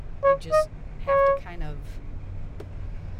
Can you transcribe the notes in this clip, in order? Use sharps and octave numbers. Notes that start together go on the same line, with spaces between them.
C#5
D#5
C#5